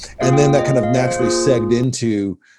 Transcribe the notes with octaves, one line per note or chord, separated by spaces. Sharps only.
A#3 F4 G#4 F5
G5
D#5
D#5
F5
C5
C5
A#3 F4 G#4 C5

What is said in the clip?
and then that kind of naturally segged into